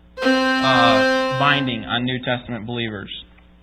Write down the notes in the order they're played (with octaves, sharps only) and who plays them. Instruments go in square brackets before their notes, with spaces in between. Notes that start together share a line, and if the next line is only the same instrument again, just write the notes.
[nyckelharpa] C4 C5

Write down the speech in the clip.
uh, binding on New Testament believers.